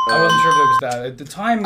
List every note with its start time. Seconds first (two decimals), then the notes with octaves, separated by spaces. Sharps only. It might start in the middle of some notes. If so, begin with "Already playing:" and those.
Already playing: C6
0.09 G6
0.30 C6
0.51 C6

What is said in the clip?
I wasn't Um, sure if it was that at the time.